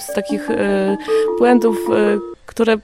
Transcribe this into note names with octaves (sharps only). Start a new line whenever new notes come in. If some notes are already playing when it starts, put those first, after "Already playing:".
Already playing: G5
D5
D4
D#4
D#5
D#4
A4
F4
F4
F4
F4
A#4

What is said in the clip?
z takich y, błędów, które